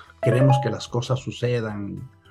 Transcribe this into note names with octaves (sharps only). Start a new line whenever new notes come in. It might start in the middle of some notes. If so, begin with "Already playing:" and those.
E5
C#5
D5
G#5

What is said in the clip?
queremos que las cosas sucedan